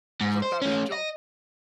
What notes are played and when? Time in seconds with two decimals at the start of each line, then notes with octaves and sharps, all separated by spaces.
0.21 G#2
0.42 C5
0.62 A3 C#4
0.92 D#5